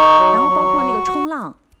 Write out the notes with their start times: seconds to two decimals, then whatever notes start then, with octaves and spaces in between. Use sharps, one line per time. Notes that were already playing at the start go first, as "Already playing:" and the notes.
Already playing: D#4 C#6
0.19 F#3
0.49 F#3
0.77 F#4
1.07 F#4